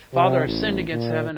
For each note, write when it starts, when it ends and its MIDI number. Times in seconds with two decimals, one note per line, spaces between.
0.13 0.43 48
0.45 0.82 33
0.92 1.24 46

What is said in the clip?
Father, I've sinned against heaven.